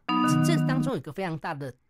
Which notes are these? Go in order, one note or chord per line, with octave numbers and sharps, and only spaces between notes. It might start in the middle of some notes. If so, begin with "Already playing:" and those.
F#3 B3 D#4
D#3